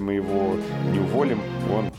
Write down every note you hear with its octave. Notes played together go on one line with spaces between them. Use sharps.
E3 G#3 G#4
C#3 F3 G#3 A#4
C3 F3 A#3 C5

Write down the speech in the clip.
мы его не уволим, он